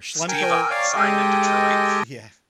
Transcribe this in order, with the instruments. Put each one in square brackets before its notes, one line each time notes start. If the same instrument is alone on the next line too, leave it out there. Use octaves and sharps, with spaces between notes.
[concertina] A#4 G5 G#5
C#5 D5 F5
[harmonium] G#3 G5 G#5 [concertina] G4 A4 D#5